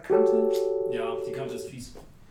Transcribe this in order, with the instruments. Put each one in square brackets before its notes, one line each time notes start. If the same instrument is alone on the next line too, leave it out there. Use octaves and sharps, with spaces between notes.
[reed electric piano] F#4 G4 A4 C#5